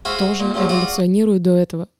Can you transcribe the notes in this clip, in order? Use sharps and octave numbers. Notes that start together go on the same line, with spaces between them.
F#4 G#4 C5 E5 F5
A#2
E2 G2 A#2 F3 F#3
F4 F#4 D5 F5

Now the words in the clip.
тоже эволюционирую до этого.